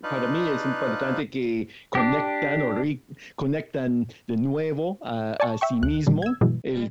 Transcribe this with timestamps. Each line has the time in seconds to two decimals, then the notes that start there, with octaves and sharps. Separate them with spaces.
0.03 D4 D#4 F4 B4 F5 F#6
1.95 D4 G4
5.40 D5 G#5 A5 C#6
5.61 E5 G5 C#6
5.82 D2 F#6
6.07 F2 A#2 D3 G3
6.22 E6 G#6
6.41 G2 B2 E3 F#3 G#3